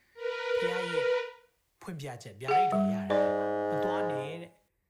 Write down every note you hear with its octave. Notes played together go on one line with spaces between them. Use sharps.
A#4 B4
G#4 F#5
G3
G#2 D5